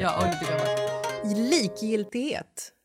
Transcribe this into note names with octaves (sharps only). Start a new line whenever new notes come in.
D#4
F4
F#4
C3 F3 G#3 G#4
F#4
G#4
G#4
A#4
A#4
C5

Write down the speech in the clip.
Jag håller till skämmat. Likgiltighet.